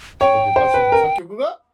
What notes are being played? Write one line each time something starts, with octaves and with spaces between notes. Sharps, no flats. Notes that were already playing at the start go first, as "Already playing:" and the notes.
C#5 G5
C5
B4
A#4